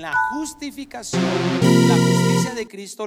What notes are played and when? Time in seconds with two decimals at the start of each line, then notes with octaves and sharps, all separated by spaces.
0.13 A5 B5 F#6
1.13 C3 F3 F#3
1.62 C3 F3 A#3 F4 A#4 B5